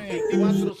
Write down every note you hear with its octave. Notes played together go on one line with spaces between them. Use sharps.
A#4
A4
G#4
G3 F4 G4
E3